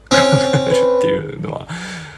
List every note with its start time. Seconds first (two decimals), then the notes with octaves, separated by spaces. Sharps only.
0.11 C4 C#4
0.69 B4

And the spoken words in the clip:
考えるっていうのは